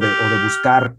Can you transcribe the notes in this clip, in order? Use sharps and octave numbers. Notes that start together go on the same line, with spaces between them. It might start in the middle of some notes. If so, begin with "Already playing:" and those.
Already playing: G4 F6 F7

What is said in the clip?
de, buscar